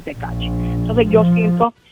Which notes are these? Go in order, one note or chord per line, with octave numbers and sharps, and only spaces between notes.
A#1
F3